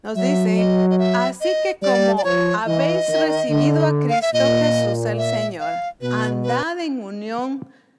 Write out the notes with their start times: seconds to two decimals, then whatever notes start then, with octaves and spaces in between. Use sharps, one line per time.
0.15 F#3 E5
0.56 D#5
0.90 D#5
0.99 E5
1.41 D#5
1.82 G3 D5
2.17 D5
2.24 F3 C#5
2.66 E3 D#5
3.08 D#3
3.50 D3
4.09 F5
4.22 E5
4.33 A#2 D#5
5.18 E5
5.59 F5
6.01 B2 B4
6.44 B4